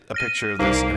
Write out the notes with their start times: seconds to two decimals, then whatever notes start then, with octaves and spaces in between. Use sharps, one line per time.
0.14 F6 A#6 D#7
0.59 C2 A#3 D#4 C5 F5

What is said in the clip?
a picture of this and